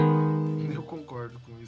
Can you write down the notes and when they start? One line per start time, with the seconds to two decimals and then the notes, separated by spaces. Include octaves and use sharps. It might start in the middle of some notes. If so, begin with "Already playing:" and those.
Already playing: D#3 G#3 B3